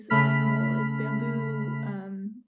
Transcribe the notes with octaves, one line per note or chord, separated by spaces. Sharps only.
C#3 A3 B5 F6 B6